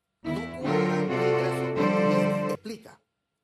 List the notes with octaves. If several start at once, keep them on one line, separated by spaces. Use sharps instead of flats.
E2 E4
D3 F#3 F4 A4 A#4
C3 F4 F#4 A4 D5
D3 F3 G3 A4 C5 D5